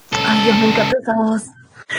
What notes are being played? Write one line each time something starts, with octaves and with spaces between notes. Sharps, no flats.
C#2 A4